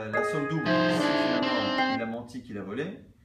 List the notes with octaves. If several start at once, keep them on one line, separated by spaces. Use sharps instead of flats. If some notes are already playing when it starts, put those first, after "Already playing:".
G#4 D#5 G#6 C7
C2 F3 D#4 C5 E5 G#6
D4 E4 C5
C4
G5 C7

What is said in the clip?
somme double si finalement il a menti, qu'il a volé,